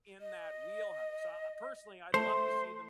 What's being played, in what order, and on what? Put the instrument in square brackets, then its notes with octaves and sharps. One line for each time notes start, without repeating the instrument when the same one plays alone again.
[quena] D#5
[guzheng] A3 [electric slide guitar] C5 [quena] C6